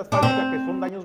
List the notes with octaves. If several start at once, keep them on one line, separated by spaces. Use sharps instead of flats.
D4
C4